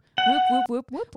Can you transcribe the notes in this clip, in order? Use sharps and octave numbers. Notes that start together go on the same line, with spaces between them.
F#5